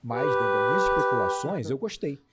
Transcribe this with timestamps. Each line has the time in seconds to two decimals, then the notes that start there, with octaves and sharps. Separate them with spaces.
0.12 G4 B4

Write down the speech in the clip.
Mas dentro das minhas especulações, eu gostei